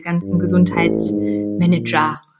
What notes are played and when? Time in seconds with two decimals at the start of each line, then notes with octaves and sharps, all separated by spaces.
0.22 G2
0.70 A1
1.05 G#2
1.61 A#2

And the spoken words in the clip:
ganzen Gesundheitsmanager